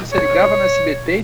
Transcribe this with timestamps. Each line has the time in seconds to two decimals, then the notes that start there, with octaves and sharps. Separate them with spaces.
0.12 C#5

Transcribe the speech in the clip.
você ligava no SBT e